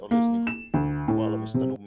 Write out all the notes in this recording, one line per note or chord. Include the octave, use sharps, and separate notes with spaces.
A#3
E7
D2
A2
C3